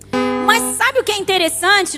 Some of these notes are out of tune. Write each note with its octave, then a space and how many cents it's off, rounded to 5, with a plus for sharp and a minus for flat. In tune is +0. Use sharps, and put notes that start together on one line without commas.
B3 +35 G#4 -30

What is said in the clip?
Mas sabe o que é interessante?